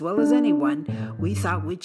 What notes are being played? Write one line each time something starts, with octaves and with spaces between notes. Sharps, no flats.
D4
A2
G2